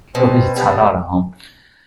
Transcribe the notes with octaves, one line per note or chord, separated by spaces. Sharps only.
B2 C4
G3 B3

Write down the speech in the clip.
结果还是差大了哈。